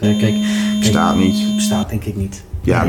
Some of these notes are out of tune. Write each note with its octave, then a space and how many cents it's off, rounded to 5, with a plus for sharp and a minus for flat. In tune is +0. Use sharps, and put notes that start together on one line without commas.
G#3 +20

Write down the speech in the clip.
Hè. Kijk, kijk bestaat niet. bestaat denk ik niet. Ja, Nee.